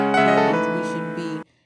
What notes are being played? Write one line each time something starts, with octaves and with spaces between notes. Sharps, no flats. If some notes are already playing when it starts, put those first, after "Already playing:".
Already playing: C#3 G#3 C#4 F#5
F#5
C#3 G#3 C#4 E5
D#5
A4
E3 A3 D#4
B4